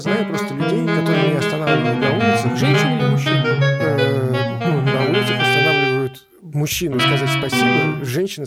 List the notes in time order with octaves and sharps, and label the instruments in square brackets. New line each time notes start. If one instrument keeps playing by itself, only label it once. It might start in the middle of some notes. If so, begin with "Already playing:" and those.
[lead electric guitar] G3 [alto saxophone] G#3
[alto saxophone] G#3
[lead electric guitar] E3 [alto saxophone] A#3
[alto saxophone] G#3
G#3
G3
G#3
[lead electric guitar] D#3 [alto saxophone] A#3
[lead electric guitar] B2 [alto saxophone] A#3
[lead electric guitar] B2
[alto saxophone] G#3
[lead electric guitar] A#2
[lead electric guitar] G#2 [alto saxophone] A#3
[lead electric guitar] A#2
B2
[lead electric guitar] C#3 [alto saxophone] G3
[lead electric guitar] D#3 [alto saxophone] G#3
[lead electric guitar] C#3 [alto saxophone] B3
[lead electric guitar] C#3 [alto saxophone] D#4
[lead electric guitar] B2
[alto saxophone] A#4
[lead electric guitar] C#3
[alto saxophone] C#5
[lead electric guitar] A#2 [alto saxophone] C#5
[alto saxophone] B4
C#4
A#3
[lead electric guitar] E3
D#3
C#3
[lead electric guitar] B2 [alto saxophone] G#3
[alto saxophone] G3
G#3
G#3
G4
[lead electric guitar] B2
[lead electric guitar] C#3 [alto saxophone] E4
[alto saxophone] E4
[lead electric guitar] B2 [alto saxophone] G4
[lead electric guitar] B2
D#3